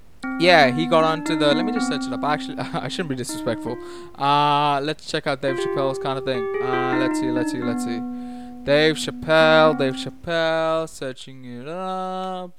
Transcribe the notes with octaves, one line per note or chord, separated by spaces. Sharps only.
C4
B3
D4
D#4
B3
C4
D#4
F4
F4
G4
G4
G#4
F4
D#4
D#4
D4
B3
B3
C4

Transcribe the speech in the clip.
yeah, he got onto the. Let me just search it up. Actually, I shouldn't be disrespectful. Uh, let's check out Dave Chappelle's kind of thing. Uh, let's see, let's see, let's see. Dave Chappelle, Dave Chappelle, searching it up.